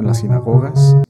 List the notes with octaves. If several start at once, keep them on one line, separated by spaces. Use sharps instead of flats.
A#2
B2
C3
C#3